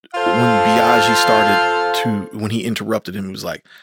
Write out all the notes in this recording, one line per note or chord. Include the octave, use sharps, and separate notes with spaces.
F4 A4 C5 F5